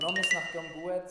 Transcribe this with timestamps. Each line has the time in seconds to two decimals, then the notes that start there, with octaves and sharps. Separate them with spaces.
0.01 F#7
0.09 F7
0.16 A#6
0.23 F7
0.31 B6